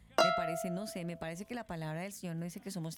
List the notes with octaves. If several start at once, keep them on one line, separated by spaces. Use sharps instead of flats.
E5 F5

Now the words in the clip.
Me parece, no sé, me parece que la palabra del Señor no dice que somos